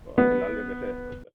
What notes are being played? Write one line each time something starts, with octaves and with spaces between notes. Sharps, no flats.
B3